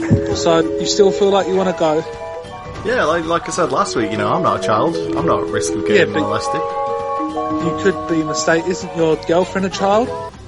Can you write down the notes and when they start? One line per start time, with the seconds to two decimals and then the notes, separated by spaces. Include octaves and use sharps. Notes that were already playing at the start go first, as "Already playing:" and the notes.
Already playing: E4
0.09 G#4 C#5
0.24 E4
0.39 G#4 C#5
0.54 E4
0.69 G#4 C#5
0.84 E4
1.00 G#4 C#5
1.14 A#4
1.30 E5 G#5 B5
1.44 A#4
1.60 E5 G#5 B5
1.75 A#4
1.90 E5 G#5 B5
2.05 A#4
2.21 E5 G#5 B5
2.36 B4
2.51 F#5 A#5 C#6
2.66 B4
2.81 F#5 A#5 C#6
2.96 B4
3.12 F#5 A#5 C#6
3.26 B4
3.41 F#5 A#5 C#6
3.57 F#4
3.72 A#4 E5
3.87 F#4
4.02 A#4 E5
4.17 F#4
4.32 A#4 E5
4.47 F#4
4.63 A#4 E5
4.78 E4
4.93 G#4 B4
5.08 E4
5.23 G#4 B4
5.38 E4
5.53 G#4 B4
5.68 E4
5.84 G#4 B4
5.98 A#4
6.14 C#5 G#5 C#6
6.29 A#4
6.44 C#5 G#5 C#6
6.59 A#4
6.74 C#5 G#5 C#6
6.89 A#4
7.04 C#5 G#5 C#6
7.19 D#4
7.34 A#4 D#5 F#5 C#6
7.50 D#4
7.65 A#4 D#5 F#5 C#6
7.80 D#4
7.95 A#4 D#5 F#5 C#6
8.10 D#4
8.26 A#4 D#5 F#5 C#6
8.40 A#4
8.56 C#5 F#5 A#5
8.71 A#4
8.86 C#5 F#5 A#5
9.01 A#4
9.16 C#5 F#5 A#5
9.31 A#4
9.46 C#5 F#5 A#5
9.61 G#4
9.76 B4 E5 B5
9.92 G#4
10.07 B4 E5 B5